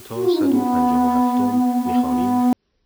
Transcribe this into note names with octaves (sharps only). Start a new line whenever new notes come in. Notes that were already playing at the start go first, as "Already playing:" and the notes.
F#4
F4
D#4
C#4
B3
B3
B3